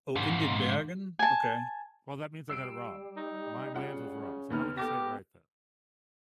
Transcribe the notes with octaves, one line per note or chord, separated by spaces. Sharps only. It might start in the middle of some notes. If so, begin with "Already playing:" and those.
C#2 G#2
G#5 A5
G3 E6 C7 D7
D#4
C#3 F4 F#5
D#2 B3 D#4 F6
B3 G4 A4 D6 A#6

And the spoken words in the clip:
Oh, in den Bergen. Okay. Well, that means I got it wrong. My my answer was wrong. So how would you say it right then?